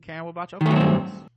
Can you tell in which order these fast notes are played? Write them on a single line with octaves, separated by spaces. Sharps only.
D#3 A3 F#3 C4 G2